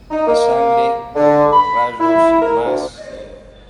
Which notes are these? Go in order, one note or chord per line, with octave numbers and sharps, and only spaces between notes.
D#4
A#3
D3
B5
E4
A#4
D2